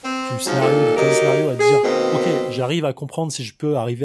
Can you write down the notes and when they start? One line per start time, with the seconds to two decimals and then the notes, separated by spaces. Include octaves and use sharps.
0.03 C4
0.46 G#2 F3 F#3
0.61 D#2 A#2 A4
0.97 F#3 D#4 G4 A#4
1.60 G#4
1.84 B2 D#3 A#3 C4